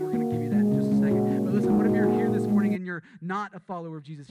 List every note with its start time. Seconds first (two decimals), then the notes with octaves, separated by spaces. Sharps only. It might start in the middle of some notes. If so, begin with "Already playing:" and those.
Already playing: F#4
0.13 A#3
0.32 A#2
0.52 G#3
0.71 C#3
0.91 G#3 C#4
1.11 A#2 F#4
1.30 A#3 C#4
1.43 C#4
1.50 C#3
1.57 A#3
1.63 F#4
1.69 G#3 D#4
1.89 A#2 F#4
1.97 G#4
2.04 F#4
2.09 A#3
2.28 A#2
2.48 G#3